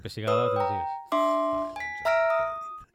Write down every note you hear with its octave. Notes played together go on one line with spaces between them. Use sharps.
B4 C#5 D#6 E6
G5 A#5
D4 E5 C6 D6
G#5 B6
E5 A#5 E6 F6 A#6 D7
D#6